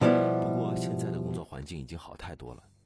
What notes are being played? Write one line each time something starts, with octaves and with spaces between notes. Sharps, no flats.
B2 F3 G3 B3 E4